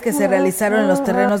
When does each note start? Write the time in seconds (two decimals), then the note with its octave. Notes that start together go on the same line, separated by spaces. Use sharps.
0.10 D4
0.18 C#4
0.27 B3
0.35 C#4
0.67 B3
0.78 C#4
1.05 A3
1.12 B3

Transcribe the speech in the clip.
que se realizaron en los terrenos